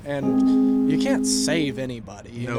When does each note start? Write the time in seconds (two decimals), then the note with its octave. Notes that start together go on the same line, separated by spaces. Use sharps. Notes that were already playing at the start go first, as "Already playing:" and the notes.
0.22 G#3 C4 G#4